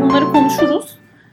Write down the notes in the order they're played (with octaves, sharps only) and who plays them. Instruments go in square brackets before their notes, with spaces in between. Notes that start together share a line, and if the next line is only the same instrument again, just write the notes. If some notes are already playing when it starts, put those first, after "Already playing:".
Already playing: [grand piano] C3 F#3 A3
C6
A5
D5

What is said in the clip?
Bunları konuşuruz.